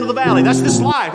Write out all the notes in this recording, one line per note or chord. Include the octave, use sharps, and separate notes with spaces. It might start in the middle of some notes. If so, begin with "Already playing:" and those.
Already playing: A2
C3 F3
A#2 F3